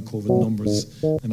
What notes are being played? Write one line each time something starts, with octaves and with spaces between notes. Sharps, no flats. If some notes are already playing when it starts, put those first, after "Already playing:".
B2 F#3
G#2
D#3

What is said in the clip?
COVID numbers. And